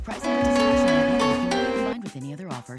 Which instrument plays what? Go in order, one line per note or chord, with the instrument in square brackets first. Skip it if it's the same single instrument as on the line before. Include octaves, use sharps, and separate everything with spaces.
[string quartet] B3 C#4 [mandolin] E4
[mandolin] A4 C#5
E4
A4 C#5
[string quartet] A#3 C4 [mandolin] G4